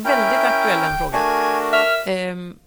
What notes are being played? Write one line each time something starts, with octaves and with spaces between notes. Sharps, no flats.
C#4 E4 A#4 E5 G5
A3 D4 F#4 A#4 G#5
E5 F6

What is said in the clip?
väldigt aktuell den frågan. Ehm,